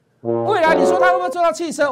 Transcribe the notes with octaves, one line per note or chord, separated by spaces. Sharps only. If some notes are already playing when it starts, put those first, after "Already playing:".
A#2
F2 F#3
C5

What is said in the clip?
未来你说他会不会做到汽车？